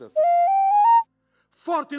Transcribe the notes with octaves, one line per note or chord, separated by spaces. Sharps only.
D#5
F5
G5
G#5
A#5